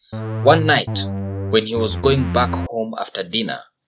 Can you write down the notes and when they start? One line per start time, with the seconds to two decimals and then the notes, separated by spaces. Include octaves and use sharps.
0.13 A2
0.87 A2
0.95 G2
1.76 G2
1.90 F2
2.03 E2
2.17 F2